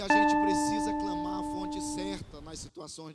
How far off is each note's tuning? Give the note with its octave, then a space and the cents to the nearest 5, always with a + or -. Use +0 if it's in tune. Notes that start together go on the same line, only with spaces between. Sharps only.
D4 +35 A5 +0